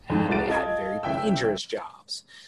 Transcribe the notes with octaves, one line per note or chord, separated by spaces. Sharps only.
F2 G#2
C2 G#3 F#4 A6 D7
F4 A4 D#5 G#6
F#1 E5 G5 E6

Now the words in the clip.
and they had very dangerous jobs.